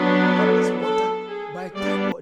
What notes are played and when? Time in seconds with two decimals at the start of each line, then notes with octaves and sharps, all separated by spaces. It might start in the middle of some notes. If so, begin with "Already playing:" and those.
Already playing: F#3 B3 D4
0.35 A4
0.81 A4
1.28 G#4
1.75 G3 B3 D4 D5